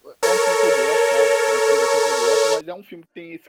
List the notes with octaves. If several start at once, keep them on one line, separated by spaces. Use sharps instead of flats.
A4 A#4 C#5